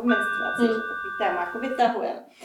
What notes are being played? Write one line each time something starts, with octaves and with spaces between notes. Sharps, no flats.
D6 F#6 G6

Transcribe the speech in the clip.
v menstruaci, Mm. že takový téma jako vytahujeme.